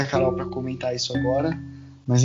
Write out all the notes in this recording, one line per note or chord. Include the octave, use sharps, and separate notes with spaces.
A1 F#2 F#3 F4 F#4 D6
E2 C3 C#4 A6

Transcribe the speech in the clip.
a Carol para comentar isso agora, mas